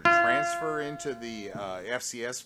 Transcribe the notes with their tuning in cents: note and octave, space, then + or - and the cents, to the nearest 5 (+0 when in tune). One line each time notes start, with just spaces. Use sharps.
F4 -30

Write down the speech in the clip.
to transfer into the uh, FCS